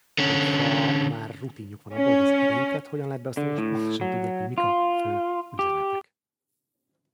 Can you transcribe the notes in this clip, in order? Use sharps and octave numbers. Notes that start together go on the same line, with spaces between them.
D3 C#4
C#4
D3
A2
F#3
F4
G4